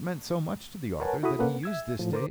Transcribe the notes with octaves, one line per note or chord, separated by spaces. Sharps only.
A#4 B4 C#5 F#5 G#5 A5
E4 F#4 A4 B5 D#6
A#3 C#4 A4 B4 F#5
E5 E6 G#6
A2 F3
D3 A#4 C5 D6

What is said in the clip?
meant so much to the author that he used this day